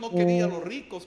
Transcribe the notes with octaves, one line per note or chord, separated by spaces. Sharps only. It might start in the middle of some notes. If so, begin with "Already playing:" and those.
F3